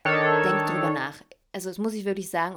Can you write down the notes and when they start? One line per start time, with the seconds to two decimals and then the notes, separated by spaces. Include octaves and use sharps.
0.05 D#3 D4 A4 C#5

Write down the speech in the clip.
denkt drüber nach. Also das muss ich wirklich sagen.